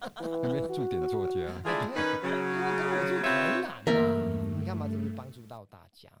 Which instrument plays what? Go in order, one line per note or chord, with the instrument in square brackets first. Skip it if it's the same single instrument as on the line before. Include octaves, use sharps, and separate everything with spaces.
[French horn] E3
F#4
[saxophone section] G#3 A3 D4 E4 F4 G#4
D#3 C#4 D#4 B4
C#3 F#3
C3 C4 F4 B4 C#5 E5
[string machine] G2 A3 [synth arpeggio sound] E3 A#3 [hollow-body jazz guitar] A#4 E5